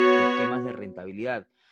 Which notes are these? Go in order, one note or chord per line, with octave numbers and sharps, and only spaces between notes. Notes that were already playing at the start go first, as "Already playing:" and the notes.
Already playing: B3 F#4 C#5